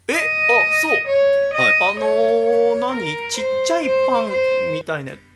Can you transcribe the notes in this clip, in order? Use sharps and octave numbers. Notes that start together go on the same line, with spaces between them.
D#5
C#5
D#5
C#5
C#5
A#4
C5
C5
C5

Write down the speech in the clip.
えあそうはいあのー、何？ちっちゃいパンみたいなや